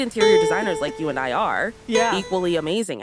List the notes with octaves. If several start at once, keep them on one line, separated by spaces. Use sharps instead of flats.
A4
B4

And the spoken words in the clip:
interior designers like you and I are, Yeah. equally amazing